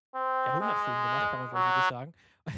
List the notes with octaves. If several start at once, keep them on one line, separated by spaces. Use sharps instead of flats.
C4
G#3
F#3